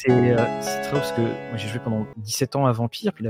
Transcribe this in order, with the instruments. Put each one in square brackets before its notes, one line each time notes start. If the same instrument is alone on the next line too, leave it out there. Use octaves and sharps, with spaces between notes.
[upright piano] C#3 G#3 C#4 E4 G#4 [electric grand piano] C#5 F#5
[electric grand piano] E5 G#5
C#5 F#5
B4 E5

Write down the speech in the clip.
Euh, c'est très parce que moi j'ai joué pendant 17 ans à Vampire, puis là